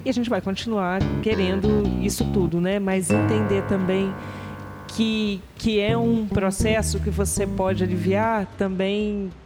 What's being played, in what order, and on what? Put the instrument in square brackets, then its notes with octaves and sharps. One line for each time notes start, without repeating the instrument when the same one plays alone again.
[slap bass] C#2 G2 D3
F2
C#2 F#2
B1
C#2
[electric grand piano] G1 E7 [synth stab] G#2
[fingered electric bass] C3 F3 A#3
G3
D2 G#2 F3 A#3
D#2
A1 G3
G#2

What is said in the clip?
E a gente vai continuar querendo isso tudo, né? Mas entender também que, que é um processo que você pode aliviar, também